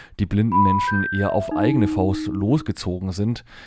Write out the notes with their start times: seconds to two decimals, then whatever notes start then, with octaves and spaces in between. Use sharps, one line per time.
0.52 B5
0.87 G6
1.28 E5
1.51 D#4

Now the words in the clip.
die blinden Menschen eher auf eigene Faust losgezogen sind.